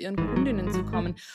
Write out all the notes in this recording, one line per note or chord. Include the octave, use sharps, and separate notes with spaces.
G#1 G#2 E3
G#3
F#3
G#3
F#3
A3